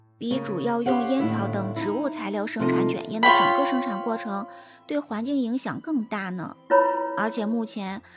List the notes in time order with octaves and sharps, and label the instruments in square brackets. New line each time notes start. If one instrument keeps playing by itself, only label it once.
[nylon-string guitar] C#3 A#3
C#4 G4 C5 F5 F#5
D#2 A2 D3 E4 E5
D#4 E4
C3 F3 D#4 A4 A#4 D#5
[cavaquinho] F4 C#5 G5 B5
[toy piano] E4 F4 B4 C#5 A#5 B5